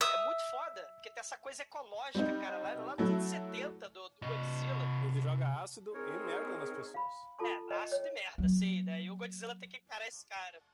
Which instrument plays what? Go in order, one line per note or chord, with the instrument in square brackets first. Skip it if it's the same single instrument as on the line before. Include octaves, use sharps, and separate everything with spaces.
[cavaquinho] E5 D#6
[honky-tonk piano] G3 C4 D#4
F#3 A3 E4
[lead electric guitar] C3 D#5
[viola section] C4 D#4 G#4 [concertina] A#4 C#5
[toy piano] F5 B5
F4 A4 A5 C6
D#5 G5
C#5
[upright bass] F#3 A#3